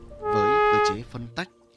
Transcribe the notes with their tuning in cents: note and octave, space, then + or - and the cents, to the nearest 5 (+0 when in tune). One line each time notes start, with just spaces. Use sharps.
G#4 +15